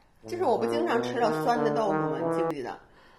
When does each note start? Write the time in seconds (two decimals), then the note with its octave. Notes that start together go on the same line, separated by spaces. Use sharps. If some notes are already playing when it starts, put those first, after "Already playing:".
0.23 A2
0.55 A#2
0.88 B2
1.21 D#3
1.54 D3
1.86 D#3
2.19 E3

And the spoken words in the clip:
就是我不经常吃了酸的豆腐吗？你记不记得？